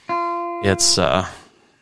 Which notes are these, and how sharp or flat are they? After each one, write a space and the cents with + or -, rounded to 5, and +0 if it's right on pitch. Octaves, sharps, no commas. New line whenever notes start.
F4 -25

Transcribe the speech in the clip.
It's uh,